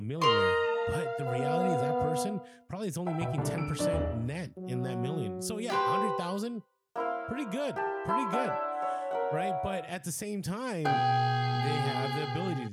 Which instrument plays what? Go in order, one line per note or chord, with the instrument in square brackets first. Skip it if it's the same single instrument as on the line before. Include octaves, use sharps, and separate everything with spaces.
[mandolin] A#4 C6 [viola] D#5 A#5
[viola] F5
[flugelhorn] B3
[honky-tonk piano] E5 G5
[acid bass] B2
[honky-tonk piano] C2 D4 [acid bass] D3
[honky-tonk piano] E6 D7
B1 D4 D5
[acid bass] E2
[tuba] F#3
[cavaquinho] G4 B4 C5
[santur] A#3 E4 C5 F5
G4 A5
E4 A5 C6
D4 E5 F#5 D6
C#5
A#4 E5 F#5
[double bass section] B2 [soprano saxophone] G#4 [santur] G5